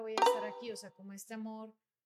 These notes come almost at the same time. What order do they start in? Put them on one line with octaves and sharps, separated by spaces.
G4 A#5 B4